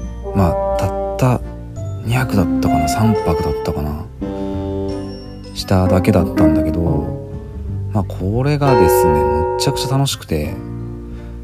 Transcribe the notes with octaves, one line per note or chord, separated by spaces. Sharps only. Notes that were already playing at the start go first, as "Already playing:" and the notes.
G3
C4
F5
A4
G2
C4
G3
D#4
C#3
F#4 B4 C#5 G#5 A#5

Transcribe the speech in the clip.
まあたった 2泊だったかな3泊だったかな しただけだったんだけどまあ、これがですねむっちゃくちゃ楽しくて